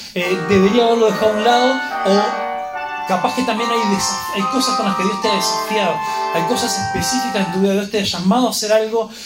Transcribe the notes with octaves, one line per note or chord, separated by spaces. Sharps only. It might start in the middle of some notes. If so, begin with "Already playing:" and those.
A#3 D#4 F#4 G4 A#4
A4 C5
G3 D4 F#4 C5 D#5
F#5 A5
A#3 D4 F#4 D#5 G5
D5 F#5
G3 D4 F#4 F#5 A5
A5 C6
C4 F#4 A#5 D6
A5 C6
C4 G4 C6 D#6
A#5 D6
A3 D#4 G4 A5 C6
A5 C6
A3 D4 G4
G5 A#5
C4 G4
F#5 A5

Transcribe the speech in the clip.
eh, debería haberlo dejado a un lado, o Capaz que también hay, cosas con las que Dios te ha desafiado, hay cosas específicas en tu vida, Dios te ha llamado a hacer algo,